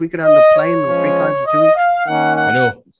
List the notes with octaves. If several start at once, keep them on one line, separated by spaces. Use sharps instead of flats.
D#5
C#5
F3 G#3 C#4
D#5
F5
D#3 A#3 C#4 F#5
F#5